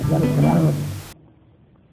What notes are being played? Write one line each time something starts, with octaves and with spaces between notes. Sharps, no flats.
G2 D3
B3
A#3